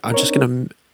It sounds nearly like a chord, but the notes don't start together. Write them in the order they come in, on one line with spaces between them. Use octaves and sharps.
A#4 C#5 C4 D#4 D4